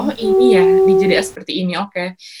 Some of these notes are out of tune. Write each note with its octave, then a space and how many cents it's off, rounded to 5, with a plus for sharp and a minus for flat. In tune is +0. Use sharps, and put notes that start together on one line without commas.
G4 -45